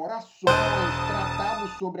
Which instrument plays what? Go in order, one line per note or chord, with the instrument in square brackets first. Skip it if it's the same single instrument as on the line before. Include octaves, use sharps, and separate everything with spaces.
[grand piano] E1 F#6 D#7 [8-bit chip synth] C5 [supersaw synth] A5 D#6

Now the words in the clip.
orações, tratados sobre